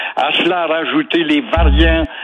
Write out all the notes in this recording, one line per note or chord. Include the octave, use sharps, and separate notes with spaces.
B1